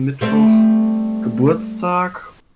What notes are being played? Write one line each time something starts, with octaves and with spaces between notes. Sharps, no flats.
G3 A3 C4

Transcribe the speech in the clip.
Mittwoch Geburtstag